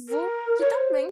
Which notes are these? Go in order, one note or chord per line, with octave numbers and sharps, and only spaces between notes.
A#4
C#5
C#5
C5